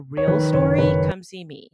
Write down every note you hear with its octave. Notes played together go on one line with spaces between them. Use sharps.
C#5
D#3 B4
F#1 C#5
F#1 B4